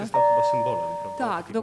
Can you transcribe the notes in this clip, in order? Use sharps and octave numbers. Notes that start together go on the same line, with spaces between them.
D5 A#5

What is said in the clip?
się stał chyba symbolem, prawda? Tak, Takiego...